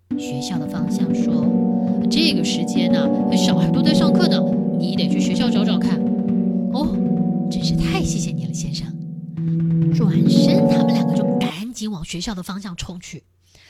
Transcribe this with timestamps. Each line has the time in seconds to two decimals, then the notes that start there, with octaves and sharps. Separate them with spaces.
0.11 B3 D4
0.55 B3 D4
0.66 G3 B3
0.76 F#3 A#3
0.87 G3 B3
0.99 B3 D4
1.10 A#3 C#4
1.21 B3 D4
1.32 G3 B3
1.43 F#3 A#3
1.87 G3
2.01 F#3 A#3
2.17 G3
2.31 B3 D4
2.76 A#3 C#4
2.90 G3 B3
3.05 B3 D4
3.20 G3
3.30 F#3
3.45 F#3
3.52 E3
3.74 A#3 C#4
3.85 G3 B3
3.96 F#3 A#3
4.08 G3
4.52 G3 B3
4.96 F#3 A#3
5.10 D4
5.18 C#4
5.25 B3
5.33 A#3
5.41 G3
5.56 F#3
5.70 F#3 A#3
5.84 G3 B3
6.00 A#3
6.07 G3 B3
6.19 G3
6.28 F#3 A#3
6.72 G3
6.84 G3 B3
6.94 F#3 A#3
7.06 E3
7.17 F#3
7.61 E3
8.04 D3
9.37 E3
9.48 E3
9.60 E3
9.71 E3
9.82 D3
9.92 E3
10.03 G3
10.14 F#3 A#3
10.26 A#3 C#4
10.36 B3 D4
10.48 A#3 C#4
10.58 A#3 C#4
11.13 G3 B3
11.28 G3